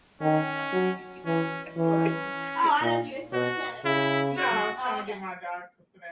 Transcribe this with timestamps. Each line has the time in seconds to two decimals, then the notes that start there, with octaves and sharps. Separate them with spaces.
0.21 D#3 C#4
0.73 F#3
1.26 E3 C#4
1.77 E3 C#4
2.82 A#2
3.32 B2 F#4
3.85 C#3 E4
4.37 F#4